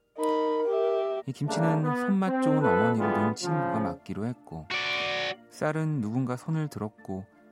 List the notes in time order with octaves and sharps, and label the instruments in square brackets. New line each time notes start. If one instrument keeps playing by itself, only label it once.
[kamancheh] D#4 B5 [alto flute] A#4
[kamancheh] G4 E5
[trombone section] C#3 G3 A3 A#3 D4
B3
C4
F2 A4 B4
D3 E3 G3 B3 F4 G#4
C#3 F3
[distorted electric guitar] F#4 D5